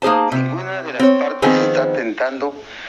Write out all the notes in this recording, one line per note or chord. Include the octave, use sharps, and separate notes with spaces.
A#3 D#4 G#4 C5 A5
C3
C4 C#5
D#3 F3 B3 C4 G#4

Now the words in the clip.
Ninguna de las partes está atentando